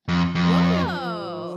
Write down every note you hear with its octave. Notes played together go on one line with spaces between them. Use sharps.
F2
F2